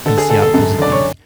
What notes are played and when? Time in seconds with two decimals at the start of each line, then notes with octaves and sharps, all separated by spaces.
0.05 D3 A4
0.18 G#4
0.30 D3 A4
0.42 A4
0.54 F#2 A4
0.78 D3 D5
0.92 C#5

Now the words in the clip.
PCR pozitivní?